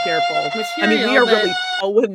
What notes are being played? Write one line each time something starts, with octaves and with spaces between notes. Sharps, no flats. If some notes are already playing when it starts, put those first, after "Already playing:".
Already playing: F5
F5
F#5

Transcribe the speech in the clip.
careful. material. I mean, we are but really towing